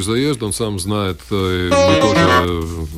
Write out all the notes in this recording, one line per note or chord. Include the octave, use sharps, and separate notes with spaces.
C#4
D#3
C4
E3
B2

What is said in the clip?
заезд, он сам знает, э, мы тоже